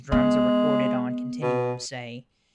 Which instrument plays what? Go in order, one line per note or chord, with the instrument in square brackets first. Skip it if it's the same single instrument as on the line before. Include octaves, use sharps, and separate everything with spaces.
[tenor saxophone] G#3 [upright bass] B3
[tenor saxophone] B2